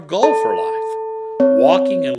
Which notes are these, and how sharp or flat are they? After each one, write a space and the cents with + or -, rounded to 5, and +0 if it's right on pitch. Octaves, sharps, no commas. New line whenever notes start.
A4 +0 A5 +25
C4 -5 C#5 +0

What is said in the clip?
goal for life, walking and